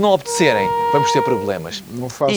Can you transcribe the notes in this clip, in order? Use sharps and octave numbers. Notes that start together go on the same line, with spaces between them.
A#4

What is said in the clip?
não obedecerem, vamos ter problemas. Não façam,